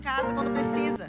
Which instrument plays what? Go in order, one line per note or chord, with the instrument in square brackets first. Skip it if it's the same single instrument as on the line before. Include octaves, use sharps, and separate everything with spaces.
[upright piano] C5
A#2 A#4
G3 A#3
A#2 A4
G3 A#3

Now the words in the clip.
casa quando precisa.